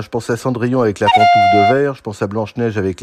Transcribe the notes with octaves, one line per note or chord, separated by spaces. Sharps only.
A#5
F#5
F5